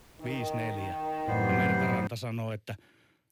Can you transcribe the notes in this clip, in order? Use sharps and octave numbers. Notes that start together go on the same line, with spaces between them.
D#3
F#2 A2 C3 E3 G3 B3 C5